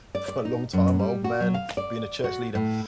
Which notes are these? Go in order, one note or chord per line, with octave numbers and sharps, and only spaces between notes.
D5
D5
D#4
F#2
G3
F#4
F#3
F5
D5
F#4
A2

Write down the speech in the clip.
for a long time, my old man, being a church leader.